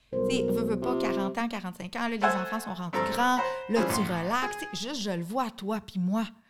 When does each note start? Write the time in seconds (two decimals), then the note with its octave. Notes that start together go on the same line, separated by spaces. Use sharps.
0.13 B1 G3 A#4 C5
0.82 C3 F4
2.21 A3 A4 C5 E5 F#5 G#5
2.93 G2 C4 A4 A#5
3.36 C5 F#5 A#5 B5
3.76 E3 F3 G3 C#4 G#4 C5
3.89 A1 C6
4.43 G#4